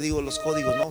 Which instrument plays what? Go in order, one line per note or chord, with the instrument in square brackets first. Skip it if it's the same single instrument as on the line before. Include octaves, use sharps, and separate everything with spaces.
[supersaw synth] D#5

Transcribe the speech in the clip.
digo los códigos, no,